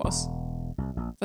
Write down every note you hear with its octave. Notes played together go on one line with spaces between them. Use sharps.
E1
C2
A#1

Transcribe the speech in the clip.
oss. För